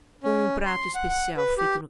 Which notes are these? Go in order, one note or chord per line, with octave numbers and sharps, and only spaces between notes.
C#4
C6
F#5
F#5
B4
G4